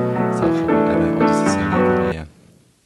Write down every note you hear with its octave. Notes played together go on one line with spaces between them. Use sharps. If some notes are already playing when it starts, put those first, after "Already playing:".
Already playing: B2 F#3 A3
F#3 A3
E3
A3 D4 A4
E3
A3 D4 A4
G2
F#3 B3 F#4